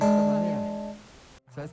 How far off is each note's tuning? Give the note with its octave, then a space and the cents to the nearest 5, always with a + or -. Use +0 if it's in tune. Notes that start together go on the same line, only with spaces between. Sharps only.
G#3 +15 D4 +0